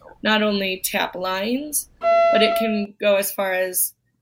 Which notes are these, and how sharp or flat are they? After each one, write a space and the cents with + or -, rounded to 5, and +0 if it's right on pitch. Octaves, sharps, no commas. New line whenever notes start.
E5 +40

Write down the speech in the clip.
not only tap lines, but it can go as far as,